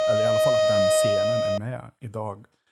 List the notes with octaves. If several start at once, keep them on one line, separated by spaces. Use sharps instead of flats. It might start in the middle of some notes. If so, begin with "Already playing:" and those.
Already playing: D#5